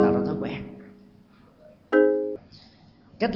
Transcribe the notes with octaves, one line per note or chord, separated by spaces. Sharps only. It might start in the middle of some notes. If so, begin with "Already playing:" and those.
Already playing: G3 B3 E4 G#4
C4 D#4 G#4 C5